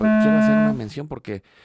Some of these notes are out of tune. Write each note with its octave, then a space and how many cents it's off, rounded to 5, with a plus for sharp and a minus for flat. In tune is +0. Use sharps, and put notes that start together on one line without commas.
A3 -35